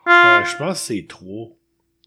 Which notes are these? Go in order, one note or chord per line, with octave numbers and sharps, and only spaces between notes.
F4